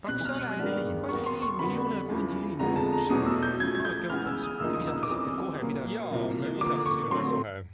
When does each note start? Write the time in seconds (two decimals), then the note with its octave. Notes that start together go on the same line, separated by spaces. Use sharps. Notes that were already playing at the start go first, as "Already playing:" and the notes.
0.08 B2 G3 C4 F#6
0.25 F6
0.34 F#6
0.59 G2 D#3 G#3 B3 D4
1.09 D#2 D#3 F#3 B3 C#6
1.26 C6
1.42 C#6
1.59 F2 D3 G3 B3 B5
2.09 E2 C#3 F3
2.59 F2 D3 F3 G#3 B3 A#5
2.76 A5
2.93 A#5
3.10 E2 B2 F#3 A3 D#6
3.26 E6
3.43 G6
3.60 C#3 F3 A3 G#6
3.75 G#6
3.85 G6
4.09 C#3 E3 G#3 B3 F6
4.26 E6
4.43 D#6
4.60 D2 C#3 F3 A#3 D#4 E6
4.74 D#6
4.87 E6
5.03 D6
5.09 E2 C#3 E3 G3 C4 D#6
5.61 A#2 F#3 A#3
6.11 C2 C3 F3 A#3
6.61 D3 F3 A#3 D6
6.86 C#6
7.11 D3 F#3 A3 C4 C6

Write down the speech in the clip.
pakuks kondiliimi. kondiliim. ei ole kondiliim kahjuks. Marek ja Andres, te visandasite kohe midagi. jaa, me visandusime kohe.